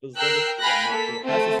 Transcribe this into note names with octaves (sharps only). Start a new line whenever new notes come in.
A#4 G5 E6 F#6 C7
F5 G5 G#5 B5 F#6 A#6
A#3 A4 B6
A3 C4